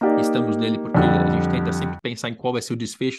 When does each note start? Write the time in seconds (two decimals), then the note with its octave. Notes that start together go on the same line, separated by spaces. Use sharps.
0.01 A#3 D#4 G4 A#4 D5
0.95 F2 D3 G3